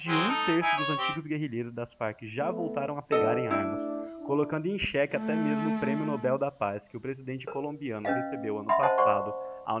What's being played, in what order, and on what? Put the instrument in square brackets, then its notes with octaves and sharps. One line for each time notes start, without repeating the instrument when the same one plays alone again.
[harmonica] F#3 G#3 C4
D#4 A4
D#4 E4 G#5
C#5
C4 G4
[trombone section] A3 B3
[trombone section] F3 B3 D4 [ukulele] A4 D#5
[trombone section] A3 D4 [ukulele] E4
[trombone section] D4
[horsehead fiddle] A3
[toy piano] A#4
C#4 B4 D#5 F5
D#5 E5 F#5 B5 C6
C5 D#5 F#5 A5
C5 D5 F#5 C6 C#6